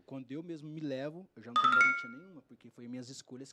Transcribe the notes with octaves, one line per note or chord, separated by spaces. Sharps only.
D#6
E6
F6
C#7